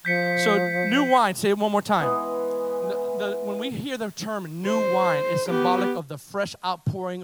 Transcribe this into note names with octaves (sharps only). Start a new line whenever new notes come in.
F3 G6 B6 C#7
E3 G#3 B3
C5
B3 G4